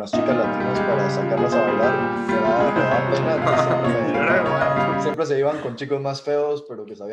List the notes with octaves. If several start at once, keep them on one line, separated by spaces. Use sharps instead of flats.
A#2 D#4
A#2 F4
G3
G3
G#3 G4
C#3
C#3
F3
A#2 G#4
A#2 C5
G3 G#4
G3 G4
A#2
A#2
G3 F4
G3 F4
G#3 G#4
C3 C5
C3 C#5
F3
G#3
C3 F5
C3 D#5
F3 D#5
A#2 C#5
A#2
G3 F5
G3 D#5
C#3 C#5
C#3 D#5
G3 F5
G3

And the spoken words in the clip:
las chicas latinas para sacarlas a bailar. Me da, me da pena, entonces siempre me... era igual. Siempre se iban con chicos más feos, pero que sabían...